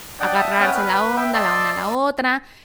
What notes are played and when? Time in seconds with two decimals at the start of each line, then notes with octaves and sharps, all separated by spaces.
0.20 D4 D5 D#5 F#5 G5
0.35 E5 A5 D#6
0.60 B3 C#4 B4 G5 D#6 F6
0.75 B4
1.17 E5 G5
1.34 D5 D#5 A5 C6 E6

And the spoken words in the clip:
agarrarse la onda la una a la otra.